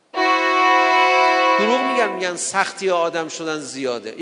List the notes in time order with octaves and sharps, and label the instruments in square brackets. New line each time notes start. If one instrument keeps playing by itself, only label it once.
[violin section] E4 F#4 C5